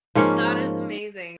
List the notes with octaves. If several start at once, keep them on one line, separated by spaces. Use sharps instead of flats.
G#2 F3 A#3 C#4 C#5